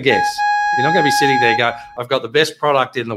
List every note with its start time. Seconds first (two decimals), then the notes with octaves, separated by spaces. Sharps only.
0.10 G#5
0.38 G#5